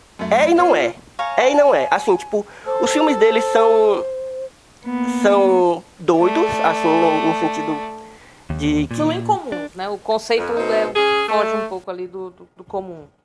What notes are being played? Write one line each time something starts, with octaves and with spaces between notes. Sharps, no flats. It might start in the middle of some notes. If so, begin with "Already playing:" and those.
F#2 A3
B3 F4 C#5 F5
C#5 F5 G#5 A#5
A4 C5
C5
A#3 B3
A3 D5
D#2
A#2
D4
F2
B2 C4 D#4
C#4 G#4
A3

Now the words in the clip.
É e não é. É e não é. Assim, tipo, os filmes dele são... São doidos, assim, no sentido de que... São incomuns, né? O conceito é, foge um pouco ali do, do, do comum.